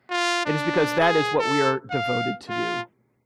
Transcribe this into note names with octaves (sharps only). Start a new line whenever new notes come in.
F4
D4
G#4
A4
F5
F4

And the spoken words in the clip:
It is because that is what we are devoted to do,